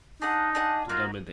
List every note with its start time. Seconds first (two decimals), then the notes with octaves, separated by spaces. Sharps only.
0.22 D4 D#4 G#4 D#5 F#5
0.55 D4 G#4 D#5 F#5
0.89 A#3 D#4 F4 F#4